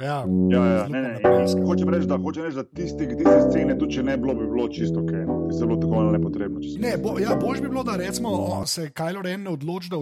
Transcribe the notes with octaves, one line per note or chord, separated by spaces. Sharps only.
F#2 F#3
F#2 F#3 F#4 B4 D5 G5
D2 D3
C2 C3 B3 D4 G4 B4 D5
D2 D3
E2 E3
E2 E3 B3 D4 F#4
D2 D3
C2 C3
A3 D4 G4 C5
B1 B2
G2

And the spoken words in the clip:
Ja, Ja, ja, ne, ne, in- prijaska. Hočem reči, da, hočem reči, da tiste, tiste scene, tudi če ne bilo, bi bilo čisto ok. No. Tiste je bilo tako ali nepotrebno. Ne, bo, ja, bož bi bilo, da recimo, o, se Kylo Ren ne odloči, da